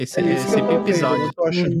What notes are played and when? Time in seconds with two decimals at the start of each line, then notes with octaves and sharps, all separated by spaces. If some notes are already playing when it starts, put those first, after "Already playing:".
0.16 G3 E4 G4
0.49 G#3 B3 D#4
0.94 B4 B5 A6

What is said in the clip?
Esse, É sempre tô vendo, eu episódio. não tô achando Uhum.